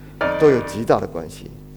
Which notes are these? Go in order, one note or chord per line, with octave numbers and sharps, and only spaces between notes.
F2 D#4 D5 D#5 F6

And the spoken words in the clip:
都有极大的关系。